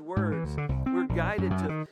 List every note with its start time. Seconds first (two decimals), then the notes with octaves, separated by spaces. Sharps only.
0.16 G#2
0.32 E3
0.44 D2
0.58 D3
0.69 C2
0.86 C4
1.09 A#1
1.38 F#2
1.50 F#2
1.69 D#3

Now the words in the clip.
words, we're guided to,